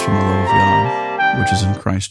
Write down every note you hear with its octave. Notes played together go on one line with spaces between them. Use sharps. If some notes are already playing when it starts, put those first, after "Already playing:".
Already playing: C3 F3 A3 C4
A5
C3 G3 A#3 A#5
A5
C3 D#3 G3 G5